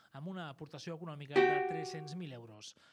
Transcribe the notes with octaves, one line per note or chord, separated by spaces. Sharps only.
F#4 G4